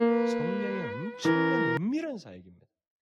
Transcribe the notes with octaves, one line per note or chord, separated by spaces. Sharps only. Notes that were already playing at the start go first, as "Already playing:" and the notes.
Already playing: A#3
B4
E3 A#4